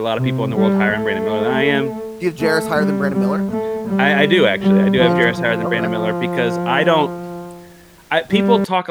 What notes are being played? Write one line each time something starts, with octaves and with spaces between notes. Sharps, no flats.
C3
G3
A3
A3
G3
G3
A3
G3
G3
F3
F3
G3